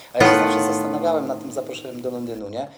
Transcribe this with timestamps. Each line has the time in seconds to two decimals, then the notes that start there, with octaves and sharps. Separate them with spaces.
0.20 A2 D#3 A3 B3 F4 F#5